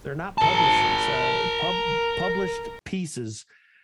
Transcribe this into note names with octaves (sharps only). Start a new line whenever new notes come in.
A#4 A5